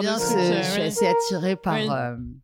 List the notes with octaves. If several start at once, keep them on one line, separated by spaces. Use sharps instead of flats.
D3 F3 A#4
A#4
A#2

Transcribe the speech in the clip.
bien de truc. ce- euh, je suis ouais. assez attirée par, Oui. euh,